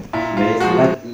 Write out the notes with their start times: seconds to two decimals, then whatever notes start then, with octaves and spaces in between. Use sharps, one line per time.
0.13 A#2 E4
0.37 F4
0.60 G#3 F#4
0.64 F3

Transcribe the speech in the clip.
Mais là,